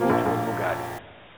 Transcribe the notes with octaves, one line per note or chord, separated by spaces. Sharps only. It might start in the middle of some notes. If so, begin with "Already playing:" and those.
Already playing: F3 A#3
A#1
A#1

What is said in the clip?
últimos lugares.